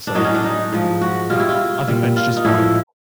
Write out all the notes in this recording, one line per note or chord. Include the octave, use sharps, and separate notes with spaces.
D4
A2 F#3 D#4
C#4
D4
D#4
G#2 F3
F#4
B2 G3 F4
E4
F4
A#2 G3
F4
D#4
A2 F3 E4